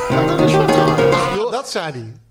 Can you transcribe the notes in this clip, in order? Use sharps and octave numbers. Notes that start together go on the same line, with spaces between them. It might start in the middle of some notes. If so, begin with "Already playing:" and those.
C2 C3 D#3
D#2 D#3 D#4
G4
D#2 D#3 G#4
G4
G#4
C#2 C#3 F3 A#4
C5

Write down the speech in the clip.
heeft een recept gemaakt. Ah, dat zei hij.